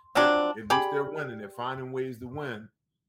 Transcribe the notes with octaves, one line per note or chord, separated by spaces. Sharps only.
F3 F#3 C4 D4
G4 G#4 D5 B5